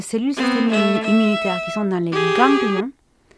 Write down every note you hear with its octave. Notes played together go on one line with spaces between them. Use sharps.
B3 C4
A3 E5
E5
G4 G#4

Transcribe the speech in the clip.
cellules du système immunitaire qui sont dans les ganglions